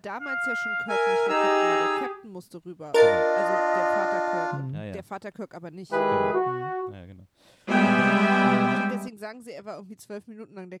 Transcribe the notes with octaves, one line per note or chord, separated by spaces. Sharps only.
F5
A#4 E5 G#5
D#4 G4 G#4 A#5 E6
D4 F4 A#4 D#5 A6
D#3 G#3 E4 G4 G#4 B4
F#4
G3 G#3 B3 E5 G5 G#5